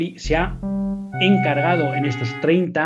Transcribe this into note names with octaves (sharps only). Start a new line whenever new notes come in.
F1
G3
C3 F#5
C#4 D4 G#4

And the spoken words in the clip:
se ha, encargado en estos 30